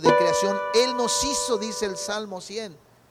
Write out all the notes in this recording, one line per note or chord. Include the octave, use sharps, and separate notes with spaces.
B4 D5